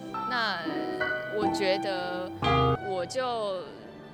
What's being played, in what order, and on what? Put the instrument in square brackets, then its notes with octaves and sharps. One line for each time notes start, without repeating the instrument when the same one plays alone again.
[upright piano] A5 [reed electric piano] E6
[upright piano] D#4 E4 F#4
[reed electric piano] D#5 [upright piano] C#6 F#6 B6
[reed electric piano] E4 A5 [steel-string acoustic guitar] G5
[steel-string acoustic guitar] D#2 F5 [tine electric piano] C3 G#4 [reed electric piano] G#5 D6